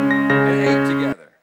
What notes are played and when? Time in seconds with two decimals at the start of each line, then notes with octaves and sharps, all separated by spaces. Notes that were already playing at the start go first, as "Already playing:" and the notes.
Already playing: C#3 G#3 C#4
0.11 A#6
0.30 C#3 A#6
0.66 C#4